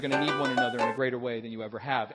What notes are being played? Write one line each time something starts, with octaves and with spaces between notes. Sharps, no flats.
G3 B3 D4
G4 B4
B4
F#5
C#4 A4 C5